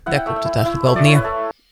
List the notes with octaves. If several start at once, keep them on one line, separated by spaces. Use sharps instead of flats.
E4 F#5
G5
A3 E5
E5
E4
E4
A3 E5
D5
E4 C#5
B4
A3 A4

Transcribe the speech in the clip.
Daar komt het eigenlijk wel op neer.